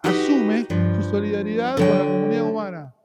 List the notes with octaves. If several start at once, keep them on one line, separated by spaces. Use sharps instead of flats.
D#4 F#4 G4 B4 C#5 D#5
G2 F3
D3 F#3 G5